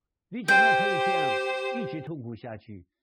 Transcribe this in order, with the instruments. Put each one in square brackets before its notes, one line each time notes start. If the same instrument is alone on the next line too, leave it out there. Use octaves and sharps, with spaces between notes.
[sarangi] G4 [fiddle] C5 [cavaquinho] G5